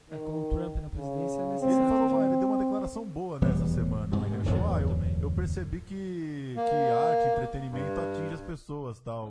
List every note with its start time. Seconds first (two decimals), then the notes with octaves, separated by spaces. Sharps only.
0.10 D#3
0.96 C#3
1.61 C4
2.10 C4
3.41 E1 E3 G3 B3
4.12 G#2 C3
4.45 D1 G1 E2 F#3
6.56 A#3
7.72 G2